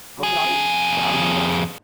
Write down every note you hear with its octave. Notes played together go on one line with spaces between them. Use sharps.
F2 G#4